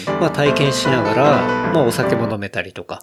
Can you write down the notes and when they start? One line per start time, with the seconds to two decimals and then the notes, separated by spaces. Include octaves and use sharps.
0.07 E2 D3 G3 D5
0.46 C2 B2 A3 C5
0.65 C5
0.85 B1 A2 E3 B4
1.05 A4
1.24 B1 B2 G3 C5
1.33 B4
1.40 A4
1.49 B4
1.64 A1 G2 F3 A3
2.03 F2 C3 G3 D5